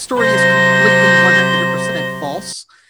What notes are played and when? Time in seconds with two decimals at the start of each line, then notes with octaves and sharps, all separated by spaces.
0.17 C3 F#3 C5 G6 A#6